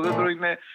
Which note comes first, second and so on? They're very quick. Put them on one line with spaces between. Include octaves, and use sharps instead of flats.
A3 F3 A#2 E3